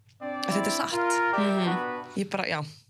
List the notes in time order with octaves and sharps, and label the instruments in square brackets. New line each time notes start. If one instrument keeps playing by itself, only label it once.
[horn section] C4 D4 D5
[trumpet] E4
[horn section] F4 [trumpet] A#4
[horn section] G4 D5 E5
[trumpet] B3 [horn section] D4 F#4 B4